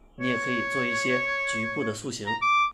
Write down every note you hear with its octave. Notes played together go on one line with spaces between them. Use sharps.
C#5
A#5
D6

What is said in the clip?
你也可以做一些局部的塑形。